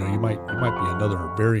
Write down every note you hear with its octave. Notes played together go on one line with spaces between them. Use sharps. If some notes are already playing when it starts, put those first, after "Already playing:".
Already playing: F2 F3
F2
F3
F2 F#6
F6
F3 B5
C#6